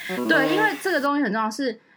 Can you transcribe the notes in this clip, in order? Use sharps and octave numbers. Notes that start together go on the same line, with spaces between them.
F#3
B2
A2
D#3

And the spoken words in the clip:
对，因为这个东西很重要是，是